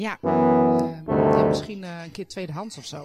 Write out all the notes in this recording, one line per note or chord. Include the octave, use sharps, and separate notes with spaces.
F#2 E3 B3
D2 G2 C3 D#3 A3